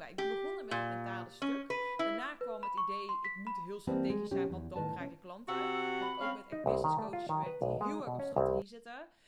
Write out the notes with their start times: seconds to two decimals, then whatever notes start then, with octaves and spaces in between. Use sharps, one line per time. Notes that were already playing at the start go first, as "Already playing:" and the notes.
0.18 G4
0.71 A#2
1.42 C#4
1.70 B4
1.99 E4
2.41 B4
2.63 B5
2.78 C#6
3.09 C6
3.25 B6
3.47 B5
3.87 E3 G3 A#3 C4 B4 A5
4.10 G#3
4.31 B2 F#3 C#4 G4
4.50 E2
4.76 A2 D#3 B4 A5
4.96 B2 C#4
5.48 C3 F#4 F#5 E6
6.01 B5
6.21 C4 C#4 F5
6.52 D#4
6.66 C2
6.84 D#3
6.99 A3
7.13 F4
7.29 D#3
7.46 B4
7.62 B1
7.81 G#3
8.07 B2
8.20 C#4
8.36 C2